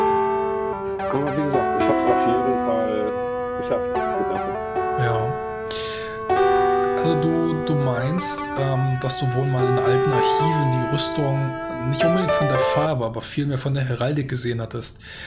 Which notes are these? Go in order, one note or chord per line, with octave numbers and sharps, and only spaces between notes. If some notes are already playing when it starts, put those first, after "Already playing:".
Already playing: A3 G4 A4
G3
G3
G3
A3 F#4
E4
C4
F#4
B3
A3 F#4
G3
G3
A3
F#4
F#4
B3 G4
C4
D4
D4
F#4
G4
G4
A4
E4
G4 E5
A4
D5
G4
C5
A4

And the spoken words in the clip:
Aber wie gesagt, ich hab's auf jeden Fall geschafft mit einer 5. Ja. Also du, du meinst, ähm, dass du wohl mal in alten Archiven die Rüstung nicht unbedingt von der Farbe, aber vielmehr von der Heraldik gesehen hattest.